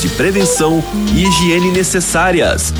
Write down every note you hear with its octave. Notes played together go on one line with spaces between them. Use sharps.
B4
G5
G#3
B5